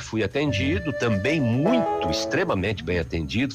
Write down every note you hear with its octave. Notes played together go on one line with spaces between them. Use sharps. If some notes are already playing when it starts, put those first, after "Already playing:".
D5
E3
G#4
A2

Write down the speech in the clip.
Fui atendido, também muito, extremamente bem atendido.